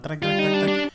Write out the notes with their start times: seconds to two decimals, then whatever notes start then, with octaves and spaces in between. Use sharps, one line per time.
0.23 G3 F4
0.39 D#4
0.54 D4
0.68 D4